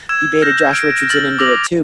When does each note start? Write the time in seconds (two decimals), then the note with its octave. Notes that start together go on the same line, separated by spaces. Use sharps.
0.09 E6 G#6 E7
0.42 F6 G6 A#6
0.73 F6 D7
1.10 F6 A6 F#7
1.39 D6 E6 A#6 F7 F#7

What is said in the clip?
He baited Josh Richardson into it too.